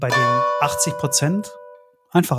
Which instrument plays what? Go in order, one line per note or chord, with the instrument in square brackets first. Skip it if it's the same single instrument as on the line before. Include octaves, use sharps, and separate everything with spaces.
[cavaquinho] B4 D5 C#6